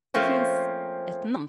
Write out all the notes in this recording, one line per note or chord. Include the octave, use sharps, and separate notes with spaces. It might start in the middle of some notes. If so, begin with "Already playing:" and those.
F3 A3 A#3 C4 C#4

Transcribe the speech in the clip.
Det finns ett namn